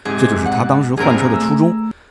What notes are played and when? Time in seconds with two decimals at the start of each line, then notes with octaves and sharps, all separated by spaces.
0.05 G#2 C3 G#4
0.46 F#5
0.97 A#1 G2 C4 G#4 A#4
1.34 A3 E6